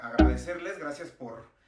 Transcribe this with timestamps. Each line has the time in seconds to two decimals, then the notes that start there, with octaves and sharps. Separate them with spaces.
0.18 C2 G3 D#4 F#5